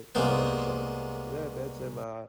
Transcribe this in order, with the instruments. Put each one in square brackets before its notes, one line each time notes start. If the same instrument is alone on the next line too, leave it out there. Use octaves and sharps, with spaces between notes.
[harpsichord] C2 G#3 A#3 B3 C5